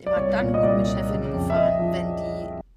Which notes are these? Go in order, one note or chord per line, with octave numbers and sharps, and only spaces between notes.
D5
C2 C#5
A#2
D#5
C2 D5
A#2
C#3
F2
E5
F2 D#5
F3